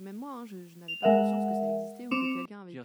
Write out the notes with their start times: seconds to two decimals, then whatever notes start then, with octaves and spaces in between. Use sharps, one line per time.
0.88 F7
1.03 G#3 A#4 E5 F#5
2.11 C4 D6 C#7 E7 F7